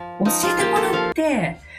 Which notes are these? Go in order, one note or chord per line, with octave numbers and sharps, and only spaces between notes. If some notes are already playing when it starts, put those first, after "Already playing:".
Already playing: F3
F3 D#4
F4
A#3 G4
A4
F3 F5